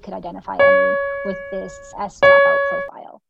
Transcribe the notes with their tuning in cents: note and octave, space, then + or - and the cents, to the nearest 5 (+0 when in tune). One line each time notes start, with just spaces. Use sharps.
C#5 +15
C#5 +15